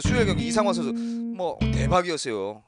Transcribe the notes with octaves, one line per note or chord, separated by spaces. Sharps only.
E1 G2 D#3 G#3
A#3
C2 A3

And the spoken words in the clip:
수요일 경기 이상화 선수 뭐 대박이었어요.